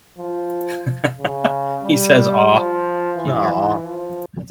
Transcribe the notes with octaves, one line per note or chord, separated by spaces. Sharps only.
F3
C#3
G3
F3
E3
F3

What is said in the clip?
he says, "Aw." Aw. That's